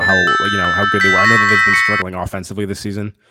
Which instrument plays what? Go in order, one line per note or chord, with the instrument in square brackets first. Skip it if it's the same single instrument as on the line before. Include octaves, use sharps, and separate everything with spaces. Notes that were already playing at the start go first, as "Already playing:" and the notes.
Already playing: [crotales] A6
G6
E6
G6
E6
E6
G6 B6
C#6
A#6
C#6
B6
E6
C#6 C#7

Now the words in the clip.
how you know how good they were. I know that they've been struggling offensively this season.